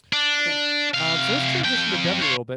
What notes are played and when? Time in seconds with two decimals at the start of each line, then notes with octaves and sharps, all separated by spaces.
0.13 D4
0.94 C3 F5
1.65 F2 G5
2.21 F4 C#5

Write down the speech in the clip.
Yeah. Um, so let's transition to Devy a little bit.